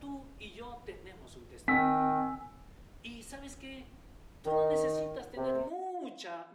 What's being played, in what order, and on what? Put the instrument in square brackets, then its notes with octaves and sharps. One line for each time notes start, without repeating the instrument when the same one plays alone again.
[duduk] D#3 [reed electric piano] C4 [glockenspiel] G#5 E6 [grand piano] B6
[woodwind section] D#3
C3